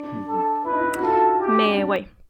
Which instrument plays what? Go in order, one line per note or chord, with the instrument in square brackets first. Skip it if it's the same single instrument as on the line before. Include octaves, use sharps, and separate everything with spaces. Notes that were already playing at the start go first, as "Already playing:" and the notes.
Already playing: [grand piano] D4
[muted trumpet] A4
[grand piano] E4 [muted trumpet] B4
[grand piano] D#4
E4
F#4
[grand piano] F4 [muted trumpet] A4
[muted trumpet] G4
[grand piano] D4
D4